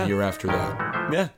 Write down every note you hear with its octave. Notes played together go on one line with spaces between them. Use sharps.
A4
D#4
A1 G2 D#3 C#4 A#4 G5
E3 G#3 A3 F#4
E3 F3 A3 C5 E5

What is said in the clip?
the year after that. yeah, Right?